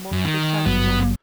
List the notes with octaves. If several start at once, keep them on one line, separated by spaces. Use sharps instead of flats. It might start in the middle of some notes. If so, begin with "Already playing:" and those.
F#2
D#3
G#1 G2 F#3 B3